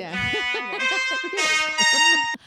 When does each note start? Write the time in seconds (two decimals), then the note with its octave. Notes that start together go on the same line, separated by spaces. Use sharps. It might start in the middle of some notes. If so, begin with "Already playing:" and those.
0.13 B3
0.80 C5
1.37 D#4
1.79 A#5